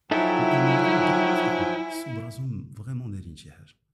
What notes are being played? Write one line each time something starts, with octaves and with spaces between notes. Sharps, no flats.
F3 F#3 D#4 E4 A4 E5 G5 G#5